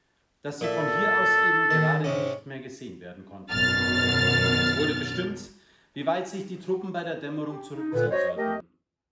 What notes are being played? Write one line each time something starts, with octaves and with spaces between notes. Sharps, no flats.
A#2 A4 E5
D#3 A5
G#2 C3 C#4
G#1 F#2 B2 F6 A6
G4
D#4
A#2 D3 B4
F#4 C5 C#5 D#5
A3 G4 A#4 D#5